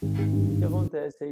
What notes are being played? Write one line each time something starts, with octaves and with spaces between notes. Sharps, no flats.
G#1
G#1
G2
G#1